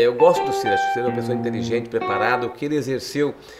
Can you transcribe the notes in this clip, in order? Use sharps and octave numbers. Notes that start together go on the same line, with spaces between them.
A5
G4
G5
A#2
F#4